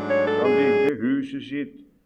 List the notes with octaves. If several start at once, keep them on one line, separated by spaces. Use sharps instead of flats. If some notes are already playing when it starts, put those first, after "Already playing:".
Already playing: G#2 F#3 A3 D4
C#5
A4
G#4